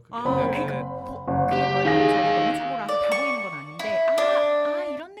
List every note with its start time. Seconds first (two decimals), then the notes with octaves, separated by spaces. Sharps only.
0.25 F#1 C4 B5
1.27 F#1
1.52 G4
1.85 D#3 D#4 G#4 F5 A#6
2.89 D5
3.12 C#6
3.79 E4
4.18 D4